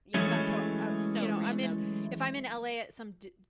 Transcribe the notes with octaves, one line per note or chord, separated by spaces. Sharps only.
E3 F#3 G#3 A3 C#4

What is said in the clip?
Yeah. That's how uh, So you know, I'm in random. if I'm in LA at some d-